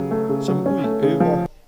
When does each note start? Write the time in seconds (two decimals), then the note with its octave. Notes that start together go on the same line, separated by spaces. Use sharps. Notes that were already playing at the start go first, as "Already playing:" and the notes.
Already playing: C#3 F#3
0.11 A3
0.29 C#3
0.48 F#3
0.66 C#4
0.84 A3
1.02 C#3
1.20 F3